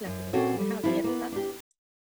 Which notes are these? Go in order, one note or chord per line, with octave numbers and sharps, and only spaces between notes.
F#2
A#2 C4 C#4 F#4 A4 C#5
G3
F3 C4 D4 E4
A#3 B3
D4 G4